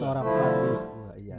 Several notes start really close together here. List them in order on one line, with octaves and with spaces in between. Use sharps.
A3 F3 E4 D3 G3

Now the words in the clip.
seorang Fandi. Buat gue iya.